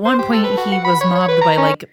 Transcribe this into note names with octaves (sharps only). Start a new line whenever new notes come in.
C5
G4
A4
B4
F#4
F#5
B5
C#5
C#5
B4
A#5
C#4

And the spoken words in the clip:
one point he was mobbed by like